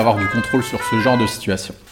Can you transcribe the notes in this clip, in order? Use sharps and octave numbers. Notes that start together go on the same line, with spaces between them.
G#4
C5
C5
A4
B4
C5
B4